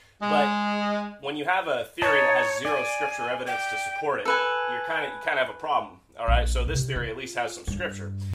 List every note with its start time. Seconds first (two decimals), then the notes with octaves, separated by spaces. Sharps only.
0.22 G#3
2.02 D#4 C#5 A5
2.65 D5 G#5
3.47 G5
4.25 A4 B4 G#5
6.28 A#1
6.73 C3
6.96 F4
7.67 G2